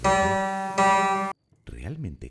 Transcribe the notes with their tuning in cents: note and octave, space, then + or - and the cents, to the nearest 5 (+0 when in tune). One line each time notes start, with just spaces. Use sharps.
G3 -25
G3 -15